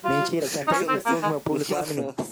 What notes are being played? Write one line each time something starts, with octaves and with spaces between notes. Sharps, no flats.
F4
D#4
C#4
C4
A#3
G#3